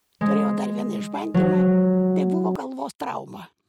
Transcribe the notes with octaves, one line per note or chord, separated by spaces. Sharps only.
G#3
F#3